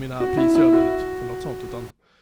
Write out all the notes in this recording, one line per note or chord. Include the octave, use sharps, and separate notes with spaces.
F#4
E4
E4
F#4